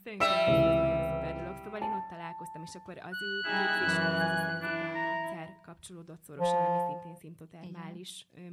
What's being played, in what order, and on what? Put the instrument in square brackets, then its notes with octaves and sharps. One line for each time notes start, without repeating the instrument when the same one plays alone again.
[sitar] G3 E5 [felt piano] E6 D7
[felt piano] C#2 C3 E3
A5
[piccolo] F#6
[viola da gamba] G3 D#4 G#4 [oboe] E4
[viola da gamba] F#2 E3
[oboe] G#5
[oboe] D4 [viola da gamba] E4
[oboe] A#5
[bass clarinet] F3